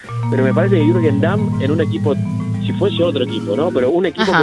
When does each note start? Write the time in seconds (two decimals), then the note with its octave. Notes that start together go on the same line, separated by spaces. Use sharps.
0.09 A#2
0.23 A#3
0.38 G3
0.52 A#2
0.66 A#2
0.81 A#3
0.95 G#2
1.09 G3
1.24 D#3
1.38 A#3
1.52 G#2
1.67 G3
1.82 A2
1.96 G3
2.11 E3
2.25 B3
2.40 A2
2.54 G3
2.68 A#3
2.83 E4
2.97 C#4
3.12 G#4
3.27 A#3
3.41 E4
3.55 A#3
3.70 F#4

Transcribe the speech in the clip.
pero me parece que Jürgen Damm en un equipo, si fuese otro equipo, ¿no? Pero un equipo Ajá.